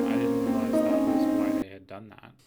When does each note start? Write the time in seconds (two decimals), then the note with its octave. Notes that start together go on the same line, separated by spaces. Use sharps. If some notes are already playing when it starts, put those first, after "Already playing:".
Already playing: A#3 C4 C#4
0.46 C4
0.73 D#4
0.87 C#4
1.07 C4